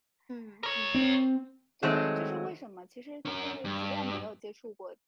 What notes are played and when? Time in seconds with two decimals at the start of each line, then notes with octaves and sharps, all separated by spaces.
0.63 A#4 C#5
0.94 C4
1.82 D#3 F#3 G#3 A3 C4
3.25 C#4 A#4
3.65 G2